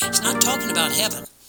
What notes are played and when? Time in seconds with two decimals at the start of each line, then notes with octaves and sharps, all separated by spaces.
0.02 A#1 G4
0.13 G4
0.24 A#2 G3 A#3 D4 F4
0.35 D5
0.46 A#1 F4
0.68 A#2 G3 A#3 D4
0.91 A#1